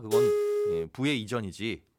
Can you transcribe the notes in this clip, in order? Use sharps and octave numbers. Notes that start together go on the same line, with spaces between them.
G#4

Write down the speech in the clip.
그건 예, 부의 이전이지.